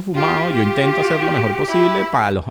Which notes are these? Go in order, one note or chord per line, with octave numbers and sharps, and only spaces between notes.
F4 G4
F4 G4
E4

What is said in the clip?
fumado, yo intento hacer lo mejor posible para los,